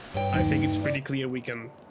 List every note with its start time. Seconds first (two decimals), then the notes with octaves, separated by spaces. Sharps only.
0.14 G2 C#5 G5
0.34 D#2 D#3 F#3 D#4
0.50 A3
0.82 D5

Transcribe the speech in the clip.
I think it's pretty clear we can